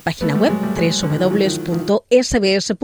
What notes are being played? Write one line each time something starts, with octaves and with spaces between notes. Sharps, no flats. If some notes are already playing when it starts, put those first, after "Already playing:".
A3 B3
G3 A3
F#3 G#3
G3 A3
F#3 G#3
D3
D#3
E3
F3
E3 F#3
D#3 F3
D#3 F3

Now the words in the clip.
página web www.sbs.com.au